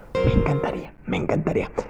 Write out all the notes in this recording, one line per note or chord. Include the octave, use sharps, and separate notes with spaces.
F#3 A#4 C5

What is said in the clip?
me encantaría, me encantaría.